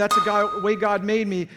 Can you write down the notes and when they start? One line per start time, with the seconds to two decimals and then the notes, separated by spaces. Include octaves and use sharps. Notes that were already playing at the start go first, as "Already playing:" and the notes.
0.11 D#6